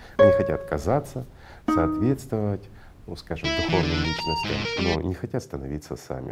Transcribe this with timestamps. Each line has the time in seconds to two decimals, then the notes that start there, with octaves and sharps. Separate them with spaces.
0.19 C#5
1.68 D#4
3.45 E4
3.69 E3
3.83 D3
4.05 A#4
4.19 A#5
4.44 G#2
4.65 A#4
4.79 G3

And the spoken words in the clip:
Они хотят казаться, соответствовать, ну, скажем, духовным личностям, но не хотят становиться сами.